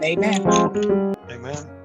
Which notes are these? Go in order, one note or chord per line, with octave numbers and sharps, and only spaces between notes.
G3
F3 G#3 C4 F4 C5
G#3
G3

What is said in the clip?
Amen. Amen.